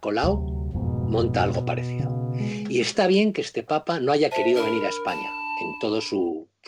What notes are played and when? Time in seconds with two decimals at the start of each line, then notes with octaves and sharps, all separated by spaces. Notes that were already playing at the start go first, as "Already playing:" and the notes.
0.23 D2 C3 F#3
0.73 F#1 F2 G#2 B2
1.99 C#3
2.40 G#3
4.31 C5 E5 A5 D#7
4.55 D4 A#4 B5
5.07 A5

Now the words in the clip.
Colau monta algo parecido. Y está bien que este Papa no haya querido venir a España en todo su,